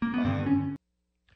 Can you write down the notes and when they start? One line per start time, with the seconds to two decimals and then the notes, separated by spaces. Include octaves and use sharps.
0.02 A#3
0.14 B3
0.25 G2 D3 C4
0.46 C#4